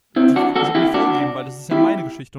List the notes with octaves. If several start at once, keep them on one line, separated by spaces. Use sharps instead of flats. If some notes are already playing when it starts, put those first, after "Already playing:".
C4 E4
D4 F#4
F#4 A4
E4 G4
D4 F#4
E4 G4